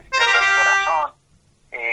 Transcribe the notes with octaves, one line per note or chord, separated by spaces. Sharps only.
C5
A#4
G4
F5
G4